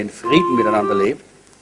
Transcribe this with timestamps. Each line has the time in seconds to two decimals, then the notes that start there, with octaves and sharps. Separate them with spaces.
0.24 F4
0.80 G4